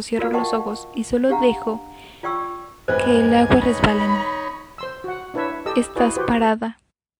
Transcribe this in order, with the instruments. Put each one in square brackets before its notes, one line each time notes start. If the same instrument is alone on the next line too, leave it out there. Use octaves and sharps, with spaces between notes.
[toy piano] F4 F#4 A#4 D5 F5
D#5 F#5 G5 A5 C6 C#6
D4 G4 F5 F#5 A#5
F4 D5 G5 C#6 E6
[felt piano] E1 B3 [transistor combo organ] G2 G#5 [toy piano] C5
[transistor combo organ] D#4 C#5 [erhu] B5
[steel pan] C5 C6 E6
F#4 F#5
D4 E4 B4 C#5 E5
G4 A4 D#5 E6
E4 F#4 G#4 B4 D5
F#4 G4 B4 C5